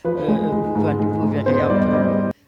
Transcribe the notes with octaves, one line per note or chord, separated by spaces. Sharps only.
F3 B4
G#3
G#3
G#2
G#3
G#2
B3 C5
D#5
G3 D5
G3 D#5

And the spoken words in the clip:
euh, vous, verrez un peu